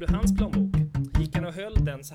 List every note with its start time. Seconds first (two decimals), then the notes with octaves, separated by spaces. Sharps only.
0.08 F3
0.23 G3
0.38 G#3
0.53 G3
0.74 D#3
0.95 C#3
1.15 D#3
1.34 E3
1.76 D3